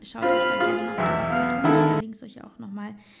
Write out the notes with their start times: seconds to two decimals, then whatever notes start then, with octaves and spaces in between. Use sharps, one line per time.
0.22 C4 F4 F5 B5
0.60 F4 G#4
0.98 B1 E2 E5 E6
1.30 B3 F5
1.64 D3 D#3 G#3 E4 A4